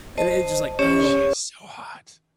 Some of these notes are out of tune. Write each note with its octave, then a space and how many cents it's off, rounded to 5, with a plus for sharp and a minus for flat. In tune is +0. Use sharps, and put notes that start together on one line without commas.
C5 +0 D#5 +0 A5 +0
C#4 +0 G4 +35 C#5 +10